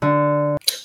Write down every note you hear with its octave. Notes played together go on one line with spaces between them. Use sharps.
D3